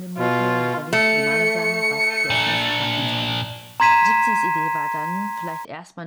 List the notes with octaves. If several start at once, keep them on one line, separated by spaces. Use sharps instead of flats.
B2 F4
A3 C#7
A#2 D4
A#5 C6 G#6 B6 D#7 E7